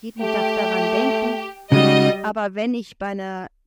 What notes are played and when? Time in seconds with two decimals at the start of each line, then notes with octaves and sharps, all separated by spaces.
0.21 A3 G4
1.72 C#3 G3 G#3 D#4 F#4 D#5